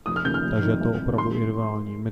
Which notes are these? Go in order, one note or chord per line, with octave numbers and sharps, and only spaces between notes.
F1 D#6
F6
D#2 C#3 G6
F6
F1
F2 C3 D#3
C2
C3 D#3
G#1 C6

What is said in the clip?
Hmm. Takže je to opravdu ideální. My